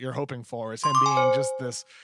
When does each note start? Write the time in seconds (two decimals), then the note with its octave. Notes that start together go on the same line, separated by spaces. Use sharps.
0.84 C6
0.95 D6
1.06 G#5
1.17 C5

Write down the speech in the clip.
you're hoping for is him being just this